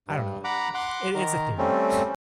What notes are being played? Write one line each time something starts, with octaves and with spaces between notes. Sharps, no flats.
G2
F#5 A#5 B5 D6
F#5 C6 D6
D#3 A#4
G3 A3 C4 C#4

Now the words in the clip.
I don't know. It, it's a theory.